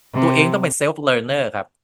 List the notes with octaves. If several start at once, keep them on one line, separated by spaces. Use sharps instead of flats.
C3